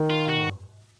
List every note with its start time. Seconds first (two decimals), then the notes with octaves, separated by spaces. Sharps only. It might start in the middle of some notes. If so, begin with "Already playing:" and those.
Already playing: D#3
0.10 F4
0.29 F#4